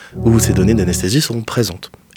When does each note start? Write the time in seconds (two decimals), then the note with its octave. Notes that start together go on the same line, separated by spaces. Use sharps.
0.13 D#2 A#2 F#3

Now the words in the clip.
où ces données d'anesthésie sont présentes.